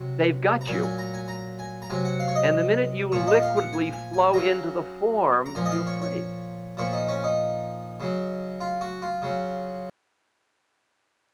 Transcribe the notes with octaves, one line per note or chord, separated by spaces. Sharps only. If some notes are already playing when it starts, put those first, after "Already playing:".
Already playing: C3 F#3
A#5
A#2 F#3 G#5
G#5
A#5
G#5
A#5
G#5
A#5
C3 F#3 G#5
F#5
F5
C#5
D#5
A#2 F3 C#5
D#5
F5
F#5
G#5
G#5
G#5
C#3 F#3 A#5
A#5
A#2 F3 G#5
D#5
F5
C#5
C#5
A#2 F3 C#5
D#4
C#4
D#4
C#3 F#3
F4
F#4
F4
C#3 F#3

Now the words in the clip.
they've got you. And the minute you liquidly flow into the form, you're free.